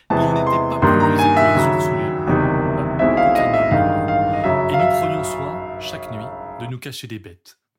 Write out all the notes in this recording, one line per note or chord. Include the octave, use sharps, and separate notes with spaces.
E2 C3 E3 G#3 B3 A5
C6
G2 D#3 G3 A#3 D#4 C6
A#5
G#5
E5
D#2 C#3 F#3
F#1 E2 C3 D#3 G3
B1 B2 G#3 C4 E4 E5
F5
D#5
E5
A1 G2 D#3 G#3 F5
F5
D#5
F#2 C#3 F#3 E5
F5
E5